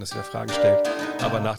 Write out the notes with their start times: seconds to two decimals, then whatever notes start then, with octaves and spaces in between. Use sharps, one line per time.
0.11 G4
0.48 D4 G4 A#4 F5 A5 B5
0.85 A3 B3 E4 C6
0.99 B3 D#4 B4
1.19 C3 A3 A#3 C4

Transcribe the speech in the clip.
dass ihr da Fragen stellt. Aber nach